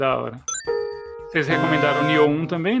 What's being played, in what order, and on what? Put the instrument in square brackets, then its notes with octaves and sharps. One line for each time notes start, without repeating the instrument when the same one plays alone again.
[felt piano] G#4 A#4
[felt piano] C3 D#3 [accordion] C5 F5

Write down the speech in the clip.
Da hora. Vocês recomendaram o Nioh 1 também,